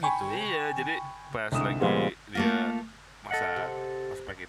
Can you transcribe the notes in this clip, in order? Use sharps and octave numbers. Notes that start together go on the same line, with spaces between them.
G5 G#5 B5 C#6
C2 G#2 D3 D#6 E7
C#2 A#2 F3 G3 G#3 B3
A3 A#3 F4
A4 D#5 F#5
C3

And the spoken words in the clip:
gitu. Iya, jadi pas lagi dia masa ospek